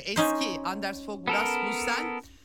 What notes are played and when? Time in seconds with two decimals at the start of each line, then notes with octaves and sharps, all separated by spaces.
0.16 C#4 D#4 C5
1.28 B3 A4 A#4